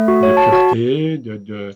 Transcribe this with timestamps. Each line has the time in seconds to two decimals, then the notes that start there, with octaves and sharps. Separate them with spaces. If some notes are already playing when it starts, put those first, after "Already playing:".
Already playing: A3
0.08 F#4
0.23 C#5
0.37 A5
0.52 F#4